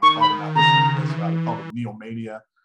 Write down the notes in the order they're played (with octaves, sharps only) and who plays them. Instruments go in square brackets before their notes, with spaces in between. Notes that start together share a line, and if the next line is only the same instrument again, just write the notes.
[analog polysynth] D#3 [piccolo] C#6
[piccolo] B5
[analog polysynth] C#3 [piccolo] A#5
[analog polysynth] D#3
C#3
E3